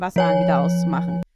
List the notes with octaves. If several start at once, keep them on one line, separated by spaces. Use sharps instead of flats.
F3 C#5 G#5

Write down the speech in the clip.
Wasserhahn wieder auszumachen.